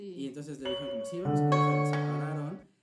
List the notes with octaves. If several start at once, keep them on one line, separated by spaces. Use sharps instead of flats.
C#5 F#7
D3
C#5
C#4